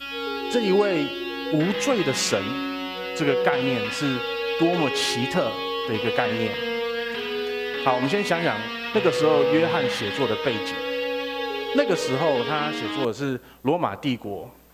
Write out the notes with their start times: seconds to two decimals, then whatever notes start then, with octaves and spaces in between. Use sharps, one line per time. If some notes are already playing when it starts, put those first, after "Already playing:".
Already playing: C#4
0.11 A#4
0.26 G#4
0.40 F#4
0.54 F4
1.14 F#4
1.28 A#4
1.44 B4
1.59 B4
1.74 G#3
1.94 G#3
2.14 F#3
2.34 C#4
2.94 B4
3.54 B3
3.84 C#4
4.14 A#4
4.74 C#4 G#4
4.89 G#4
5.04 F#4
5.19 F#4
5.34 A#4
5.94 B3 B4
6.25 A#3
6.54 A#3 A#4
7.15 B3 G#4
7.75 C#4
8.05 B3
8.35 A#3
8.95 B2 B4
9.25 A#2
9.55 A#2
9.69 G#3
10.00 C#4
10.15 D#4 A#4
10.45 C#4
10.74 B4
11.35 A#4
11.49 G#4
11.63 A#4
11.95 D#4 B4
12.10 C#4 A#4
12.25 G#4
12.35 A#3
12.55 A#3 D#4
12.85 G#3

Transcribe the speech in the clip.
这一位无罪的神，这个概念是多么奇特的一个概念。好，我们先想想那个时候约翰写作的背景。那个时候他写作的是罗马帝国，